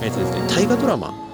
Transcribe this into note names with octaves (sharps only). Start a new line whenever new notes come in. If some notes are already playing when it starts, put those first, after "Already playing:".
Already playing: E2 B2 F#3 A#3
A#5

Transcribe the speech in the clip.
えーとですね、大河ドラマ、